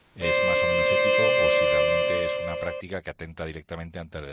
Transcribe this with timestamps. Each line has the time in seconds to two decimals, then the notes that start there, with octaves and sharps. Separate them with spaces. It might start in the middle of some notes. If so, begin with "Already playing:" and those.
0.23 C5 D5